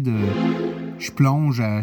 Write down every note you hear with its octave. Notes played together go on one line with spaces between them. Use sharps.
E3 A3 C4 F4 G#4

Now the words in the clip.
de je plonge à